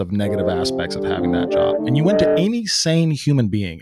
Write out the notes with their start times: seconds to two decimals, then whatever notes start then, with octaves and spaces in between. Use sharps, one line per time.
0.21 A3 D#4 G4 C5 D#5
0.52 C3 F3 C4 G4
0.83 D3 G3 D4 G4
1.14 D3 F3 C4
1.45 A3 D4 G4 D5
1.75 D3 A3 D#4
2.08 D3 G3 D4 A4 D#5